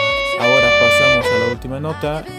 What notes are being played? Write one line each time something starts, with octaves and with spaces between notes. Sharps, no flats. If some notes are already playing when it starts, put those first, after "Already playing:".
Already playing: C#5
D5
B4